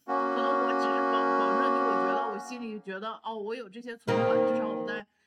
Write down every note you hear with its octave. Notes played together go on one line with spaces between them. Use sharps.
A#3 C#4 F#4
D#3 A#3 C4